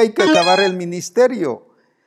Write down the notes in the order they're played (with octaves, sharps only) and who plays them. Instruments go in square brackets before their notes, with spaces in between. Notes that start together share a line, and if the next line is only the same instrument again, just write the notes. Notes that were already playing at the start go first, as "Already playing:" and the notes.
[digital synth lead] F#4
D#4
D#5
G#5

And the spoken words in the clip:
hay que acabar el ministerio?